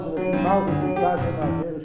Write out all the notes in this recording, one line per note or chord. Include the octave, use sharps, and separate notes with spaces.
F#3
G2
G3
D2
F#3
G4
C2
E2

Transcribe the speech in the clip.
שבפנים מלכוס נמצא שם השרש